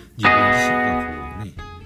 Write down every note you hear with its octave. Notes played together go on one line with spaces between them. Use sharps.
B3 F#4 G#4 D#5